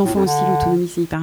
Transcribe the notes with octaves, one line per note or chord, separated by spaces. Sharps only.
A2
F2
D3